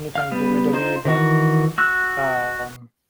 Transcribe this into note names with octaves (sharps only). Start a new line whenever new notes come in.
F5 F6
G3 B3
D#4 F4 C5
D#3 E3 F#4
F#4 E6 F#6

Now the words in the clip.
anything WWE, but um,